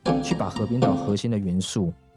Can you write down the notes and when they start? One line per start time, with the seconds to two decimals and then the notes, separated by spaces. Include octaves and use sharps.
0.06 D3 F3 C4 G#5
0.31 A#5
0.56 A#5
0.82 D3 F3 C4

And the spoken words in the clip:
去把和平岛核心的元素